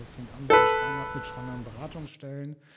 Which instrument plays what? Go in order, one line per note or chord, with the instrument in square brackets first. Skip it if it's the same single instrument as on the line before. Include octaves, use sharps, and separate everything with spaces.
[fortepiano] A4 B4